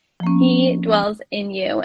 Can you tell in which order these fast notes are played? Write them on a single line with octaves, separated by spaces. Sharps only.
F3 A#3 C#4 B3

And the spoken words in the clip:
he dwells in you.